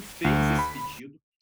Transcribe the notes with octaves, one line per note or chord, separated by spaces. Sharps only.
D2
B5